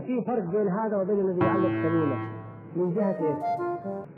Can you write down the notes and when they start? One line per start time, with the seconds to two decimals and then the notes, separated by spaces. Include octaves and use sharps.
1.41 A2
2.97 D#5
3.19 D4
3.41 F5
3.58 F4
3.83 G3